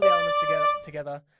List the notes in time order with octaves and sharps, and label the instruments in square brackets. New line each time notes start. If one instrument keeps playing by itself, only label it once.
[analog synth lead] D5